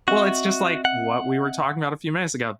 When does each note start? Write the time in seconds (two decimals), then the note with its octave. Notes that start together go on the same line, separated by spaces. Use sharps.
0.08 C4 F#4 D#5 E5
0.85 F#5